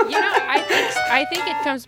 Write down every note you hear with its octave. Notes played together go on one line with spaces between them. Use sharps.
F4 A#5 D#6 G6
C4 F#4 G#4
D5 E5
B4 C5 F5 G5
D#5 F#5
C#4 D4 A#4